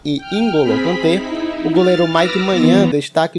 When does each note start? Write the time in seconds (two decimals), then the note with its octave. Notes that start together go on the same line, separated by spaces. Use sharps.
0.17 G5 F6
0.63 C4 G#4 B5 B6
1.14 D#4 E4
1.73 F6 A6
2.15 B4 D6 E6 F6 A#6
2.50 E3 B3 F4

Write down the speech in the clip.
e N'Golo Kanté, o goleiro Mike Manhã, destaque